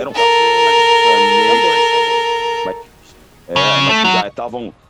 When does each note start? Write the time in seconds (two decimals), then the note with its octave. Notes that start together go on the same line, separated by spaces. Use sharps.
0.15 A4 A#4
3.56 C#3
3.89 A3
4.04 F#3